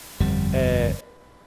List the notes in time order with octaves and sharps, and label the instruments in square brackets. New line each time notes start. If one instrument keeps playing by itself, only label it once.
[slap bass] G1 F2 G3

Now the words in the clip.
uh,